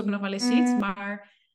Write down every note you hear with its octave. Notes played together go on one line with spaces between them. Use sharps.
B3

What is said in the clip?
ook nog wel eens ziet. Maar